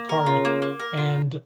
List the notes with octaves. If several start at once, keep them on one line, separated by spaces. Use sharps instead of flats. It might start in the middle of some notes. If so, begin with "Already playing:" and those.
Already playing: A#3
A#4
C#3 F4
A#3
A#3
A#4
F4